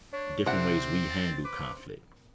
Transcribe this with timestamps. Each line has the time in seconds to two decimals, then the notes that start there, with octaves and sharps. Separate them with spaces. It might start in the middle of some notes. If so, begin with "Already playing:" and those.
0.13 D4 C#5
0.46 C3 C4 D4 E4 C5 F#5
1.10 A6
1.45 B4 D6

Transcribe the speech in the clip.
different ways we handle conflict.